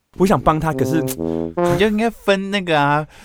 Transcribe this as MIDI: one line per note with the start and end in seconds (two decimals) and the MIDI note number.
0.15 0.51 32
0.73 1.11 48
1.17 1.46 40
1.58 1.76 53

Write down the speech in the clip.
我想帮他，可是你就应该分那个啊，